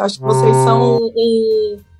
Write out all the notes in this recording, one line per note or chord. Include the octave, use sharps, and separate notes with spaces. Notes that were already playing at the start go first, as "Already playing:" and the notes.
C3